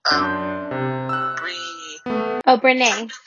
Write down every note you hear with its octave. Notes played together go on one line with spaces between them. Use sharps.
F#2 D4 C6 G6
C3
E6 F#6
A3 B3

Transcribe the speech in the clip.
Um, Bree. Oh, Brene.